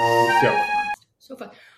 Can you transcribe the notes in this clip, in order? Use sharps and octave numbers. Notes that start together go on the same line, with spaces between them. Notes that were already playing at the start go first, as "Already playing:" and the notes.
Already playing: A#2 A#5
G5
G#5